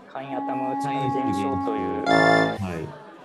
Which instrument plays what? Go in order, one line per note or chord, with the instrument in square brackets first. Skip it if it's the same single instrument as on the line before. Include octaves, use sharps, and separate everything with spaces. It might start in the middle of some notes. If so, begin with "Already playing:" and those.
[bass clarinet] C#4
[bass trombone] A1 [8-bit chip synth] F5 A6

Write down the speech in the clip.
会員頭打ちから減少という。は